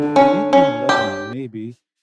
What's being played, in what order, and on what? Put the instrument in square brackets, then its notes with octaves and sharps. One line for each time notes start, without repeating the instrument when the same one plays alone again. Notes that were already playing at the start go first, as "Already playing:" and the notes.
Already playing: [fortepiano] D3
[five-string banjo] C#4
C#4
G4